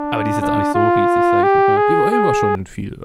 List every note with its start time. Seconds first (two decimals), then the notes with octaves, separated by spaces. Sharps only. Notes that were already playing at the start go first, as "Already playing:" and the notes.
Already playing: D4
0.41 D4
0.75 F4
1.43 G4
1.77 G#4
2.12 G#4